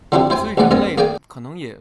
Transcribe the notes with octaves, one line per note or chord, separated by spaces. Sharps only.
D3 F3 C4 D4 E4 G4
E4 C5 G5 G#5
A1 G#2 E3 D5 F#5
G2 C4 A#4 G#5 A5
A#3 G#4 D5 G5 G#5